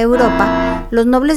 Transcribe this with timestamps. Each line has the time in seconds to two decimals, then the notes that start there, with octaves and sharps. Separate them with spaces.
0.13 F2 A2 A#3 E4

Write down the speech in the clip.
Europa, los nobles